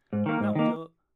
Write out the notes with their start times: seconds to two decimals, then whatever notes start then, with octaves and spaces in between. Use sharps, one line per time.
0.13 G#2
0.26 D#3 A#3
0.40 G#2
0.55 D#3 A#3